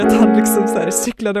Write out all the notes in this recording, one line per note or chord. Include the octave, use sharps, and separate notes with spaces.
A3 C#4 F#4 G#4 A#4 F#5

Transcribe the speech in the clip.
att han liksom så här cyklade